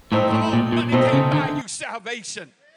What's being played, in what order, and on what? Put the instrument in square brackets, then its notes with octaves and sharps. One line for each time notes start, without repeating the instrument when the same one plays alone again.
[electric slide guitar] A2 [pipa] A3 C4 D#4
[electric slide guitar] A2
A#2
A#2
[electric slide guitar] B2 [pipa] A3 C4 D#4
[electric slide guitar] C#3
D3